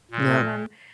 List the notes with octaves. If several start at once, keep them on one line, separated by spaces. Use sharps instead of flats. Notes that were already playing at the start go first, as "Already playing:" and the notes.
A#2